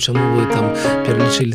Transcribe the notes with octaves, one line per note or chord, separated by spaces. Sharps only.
C#3 G#4
C#3
A#3 A#4
D#4
C#3 C#4 C#5
G#3
C#4 C#5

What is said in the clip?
чаму вы там пералічылі